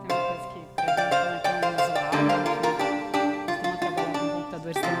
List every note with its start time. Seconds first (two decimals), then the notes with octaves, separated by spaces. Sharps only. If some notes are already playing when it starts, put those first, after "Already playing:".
Already playing: C3 G3
0.09 C5 F5
0.78 G5
0.88 F5
0.97 D5 G5
1.11 C5 F5
1.44 D5 G5
1.62 C5 F5
1.78 C5 F5
1.95 D5 G5
2.12 G2 D3 G3 A#3 D4
2.29 C5 F5
2.46 F4 A#4
2.63 F4 A#4
2.79 D4 G4
3.14 D4 G4
3.48 F4
3.64 F4
3.82 F4
3.97 D4 G4
4.14 D4
4.76 G4
4.83 C3 F3 F4